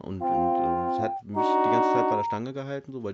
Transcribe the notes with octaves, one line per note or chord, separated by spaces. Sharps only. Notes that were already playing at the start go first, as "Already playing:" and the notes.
C4 F4 G5
D4 D#4 F#4 A#5